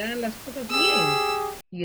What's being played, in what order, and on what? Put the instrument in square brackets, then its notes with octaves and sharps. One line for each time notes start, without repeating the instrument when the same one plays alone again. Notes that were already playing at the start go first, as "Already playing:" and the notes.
[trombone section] G4 G#4 [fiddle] E6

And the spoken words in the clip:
hagan las cosas bien. Y